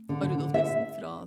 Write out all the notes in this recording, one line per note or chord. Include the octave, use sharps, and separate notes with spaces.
D3
D3
D3
E5